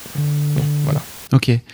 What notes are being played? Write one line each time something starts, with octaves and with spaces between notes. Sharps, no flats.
D3